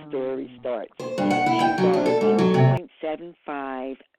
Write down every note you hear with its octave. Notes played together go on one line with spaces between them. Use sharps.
C5
G2
F#5
E4
G5
F#3
D4
A4
G#2
F#3
C3